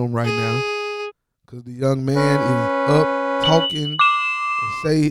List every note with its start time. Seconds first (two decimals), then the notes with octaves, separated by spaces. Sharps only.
0.24 G#4
2.15 C#4 B4
3.44 F#7
3.99 C6 D6 E7